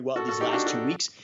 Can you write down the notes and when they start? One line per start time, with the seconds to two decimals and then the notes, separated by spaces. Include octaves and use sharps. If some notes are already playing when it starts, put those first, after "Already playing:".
0.16 F#4 A4
0.28 F#4 A4
0.40 D#4 G4
0.53 D4 F#4
0.66 F#4 A4